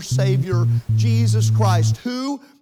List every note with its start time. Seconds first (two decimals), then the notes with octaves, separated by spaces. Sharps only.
0.11 B2
0.16 C3
0.52 A#2
0.89 A2